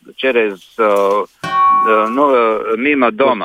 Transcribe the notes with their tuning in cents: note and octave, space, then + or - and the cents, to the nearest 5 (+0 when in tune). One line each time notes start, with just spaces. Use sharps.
F#4 +0 G5 -10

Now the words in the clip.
через а, ну, мимо дома.